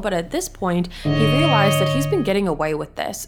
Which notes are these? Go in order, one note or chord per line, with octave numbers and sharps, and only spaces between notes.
G#2 D3 C#5 D#5